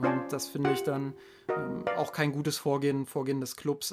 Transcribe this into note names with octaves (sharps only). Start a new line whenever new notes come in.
C#4 F4 C5 D5 G#5 A5
F4 G4 F#5
F#4 A#4 D#5
B4 D5 F5 A#5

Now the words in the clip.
Und das finde ich dann ähm, auch kein gutes Vorgehen, Vorgehen des Clubs.